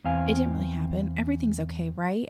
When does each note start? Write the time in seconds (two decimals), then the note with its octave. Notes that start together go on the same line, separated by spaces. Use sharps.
0.04 E2 C4 F5 G#5